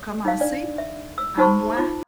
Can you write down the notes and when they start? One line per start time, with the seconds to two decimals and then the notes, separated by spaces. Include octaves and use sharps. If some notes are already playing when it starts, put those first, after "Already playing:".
0.25 D#4 F5
0.40 D4 D5
0.78 E5
1.18 E6
1.38 D#4 F#4 C5 A5 B5 C#6
1.76 D#4 F4 D6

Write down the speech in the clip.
commencer à moi